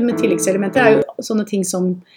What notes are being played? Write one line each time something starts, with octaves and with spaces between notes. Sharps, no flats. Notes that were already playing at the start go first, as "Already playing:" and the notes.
G#2 E3 A3 E4
D3 A3 C#4